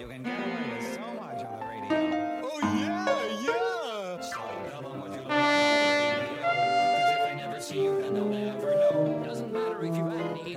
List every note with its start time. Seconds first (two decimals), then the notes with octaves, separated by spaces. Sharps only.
0.24 F3 A#3 B3
1.90 D#4
2.63 G#2
3.07 C#5
3.48 A#4
5.30 D4
6.43 F5
7.75 G4
8.10 G#3
8.64 D5
8.93 D#3
9.16 A#3
9.50 A4
9.79 E3
10.11 B4